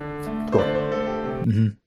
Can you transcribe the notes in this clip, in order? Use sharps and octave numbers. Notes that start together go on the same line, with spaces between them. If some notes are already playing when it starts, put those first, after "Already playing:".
Already playing: D3
A3
C5
D3 D5
C5
A3 A4
G4
C3